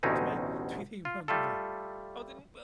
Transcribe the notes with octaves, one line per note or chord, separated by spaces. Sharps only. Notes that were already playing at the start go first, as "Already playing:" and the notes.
A1 D2 B2 C4 C#4 D#4
F4
G3 A3 F4 A4